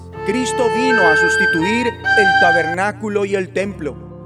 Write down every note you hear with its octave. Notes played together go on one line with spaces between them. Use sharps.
A4
G6
A#5
G5 G6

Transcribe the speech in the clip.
Cristo vino a sustituir el tabernáculo y el templo.